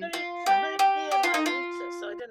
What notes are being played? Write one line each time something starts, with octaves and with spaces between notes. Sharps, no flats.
F4
G4
G4
G4
F4
D#4
F4